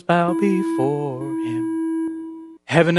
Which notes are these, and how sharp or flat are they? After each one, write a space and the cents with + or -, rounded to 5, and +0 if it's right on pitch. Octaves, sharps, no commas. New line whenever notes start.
E4 +0
E4 -25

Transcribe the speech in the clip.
bow before him. Heaven